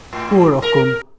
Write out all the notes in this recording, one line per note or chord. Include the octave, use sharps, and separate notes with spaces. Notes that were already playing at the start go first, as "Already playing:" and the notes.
A2
A#4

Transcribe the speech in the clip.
bor okkon